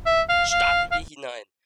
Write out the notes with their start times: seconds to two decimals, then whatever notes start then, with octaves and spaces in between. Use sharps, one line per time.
0.06 E5
0.29 F5
0.51 F5
0.92 F5